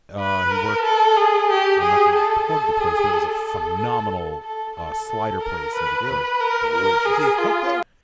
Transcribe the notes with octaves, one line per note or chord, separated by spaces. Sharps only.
B4
A#4
A4
G#4
G4
G#4
A4
A4
G#4
A4
A4
A4
A4
A4
A4
A#4
B4
B4
A#4
A#4
G#4
F4